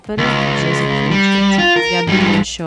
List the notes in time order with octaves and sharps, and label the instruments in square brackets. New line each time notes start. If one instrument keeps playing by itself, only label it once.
[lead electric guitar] C#2
G3
F4
A#4
G#2 G3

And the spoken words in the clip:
період вже закінчується. Я думаю, що